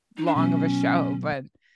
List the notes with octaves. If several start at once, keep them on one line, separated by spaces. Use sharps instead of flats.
D#4
D4
B2 F#3 B3 C#4